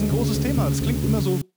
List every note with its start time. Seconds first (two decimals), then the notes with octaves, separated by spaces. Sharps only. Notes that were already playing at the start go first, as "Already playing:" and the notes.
Already playing: D2 G#3
0.11 C#3
0.34 D2
0.57 C#3
0.81 D2
1.04 C#3